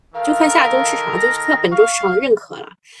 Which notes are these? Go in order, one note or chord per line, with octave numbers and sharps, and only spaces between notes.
D#3 A4 A#4 F5
A#6
F5 C#6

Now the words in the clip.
就看下周市场，就是看本周市场的认可了。